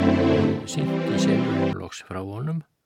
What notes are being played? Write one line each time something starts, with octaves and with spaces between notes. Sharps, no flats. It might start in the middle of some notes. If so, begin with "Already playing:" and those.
Already playing: F#2 D3 A3 C4 E4
E3 G3 C4